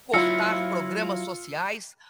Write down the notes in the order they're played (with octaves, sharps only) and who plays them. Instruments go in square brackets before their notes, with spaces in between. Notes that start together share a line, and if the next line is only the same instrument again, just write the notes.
[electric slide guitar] F#3 E4 [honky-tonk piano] F4 [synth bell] E6 C#7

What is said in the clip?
cortar programas sociais